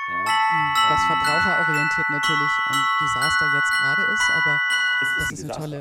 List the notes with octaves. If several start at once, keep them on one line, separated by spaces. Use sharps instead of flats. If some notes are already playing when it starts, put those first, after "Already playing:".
Already playing: C#6 A6 C#7
A5 E6 B6 F#7
A5 E6 B6 F#7
F#6 B6 E7
F#6 B6 E7
C#6 E6 B6 F#7
C#6 E6 B6 F#7
F#6 B6 F#7
F#6 B6 F#7
B5 F#6 B6 F#7
B5 F#6 B6 F#7